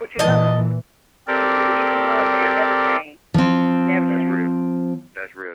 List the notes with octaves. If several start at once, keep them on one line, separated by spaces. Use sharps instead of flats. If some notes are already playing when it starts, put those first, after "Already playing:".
A#2 E3 D#5 A5
C4 G4 A4 A#4 D5
F3 C4